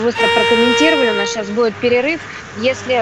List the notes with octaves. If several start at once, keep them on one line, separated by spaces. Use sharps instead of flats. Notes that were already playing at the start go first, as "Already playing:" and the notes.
A#4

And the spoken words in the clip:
быстро прокомментировали. У нас сейчас будет перерыв. Если